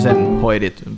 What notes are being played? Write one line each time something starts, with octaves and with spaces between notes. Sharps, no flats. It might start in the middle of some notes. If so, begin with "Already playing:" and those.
Already playing: G#2 F#4
F3 G4
A2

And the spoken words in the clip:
sen hoidit,